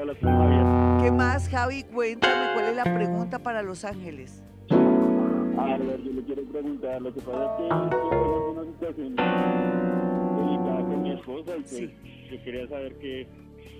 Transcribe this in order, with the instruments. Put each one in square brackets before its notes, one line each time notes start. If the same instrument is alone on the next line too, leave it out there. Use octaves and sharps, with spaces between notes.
[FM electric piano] F2 G5 [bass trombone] B2
[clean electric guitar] F#4 G#4 C5 F5 F#5
F3
[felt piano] F#3 A3 B3 C#4 E4 F#4
[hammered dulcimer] A3 D#5
[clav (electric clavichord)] D#3 E3
[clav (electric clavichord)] F#4 [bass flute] B4 [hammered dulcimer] A#5 C#6
[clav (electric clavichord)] C#2 F4 [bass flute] A#4
[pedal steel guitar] F3 F#3 B3 C4 D4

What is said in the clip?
Hablas con Javier. ¿Qué más, Javi? Cuéntame cuál es la pregunta para los ángeles. A ver, yo le quiero preguntar. Lo que pasa es que estoy pasando una situación delicada con mi esposa y pues yo quería saber qué